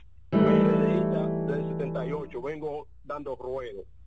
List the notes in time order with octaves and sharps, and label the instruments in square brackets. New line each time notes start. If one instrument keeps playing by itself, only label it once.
[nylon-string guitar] E3 G3 A3 D#4